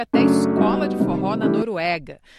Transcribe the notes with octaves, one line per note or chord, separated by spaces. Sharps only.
F#2 C#3 F#3 A3 D4
G3 B3 D#4 F#4
C3 D#3 G3
E3 A3 D4 G4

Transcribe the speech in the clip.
até escola de forró na Noruega.